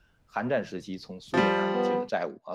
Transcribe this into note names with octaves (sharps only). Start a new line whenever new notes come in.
F3 G3
B3